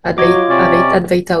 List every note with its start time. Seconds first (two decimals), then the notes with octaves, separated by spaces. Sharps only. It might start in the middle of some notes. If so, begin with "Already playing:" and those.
0.18 F#3 F4 F#4 C#5 D#5 D6
0.49 C3 C#4 D5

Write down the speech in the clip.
Advaita, Advaita